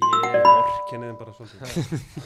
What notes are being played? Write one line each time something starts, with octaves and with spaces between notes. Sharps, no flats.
C6
E6
F#5
D5
B5